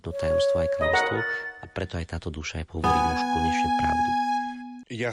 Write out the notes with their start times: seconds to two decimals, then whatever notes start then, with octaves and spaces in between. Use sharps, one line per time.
0.12 C#5
0.81 D#5
0.93 A#4 F#5
1.15 A6
2.84 B3 G#5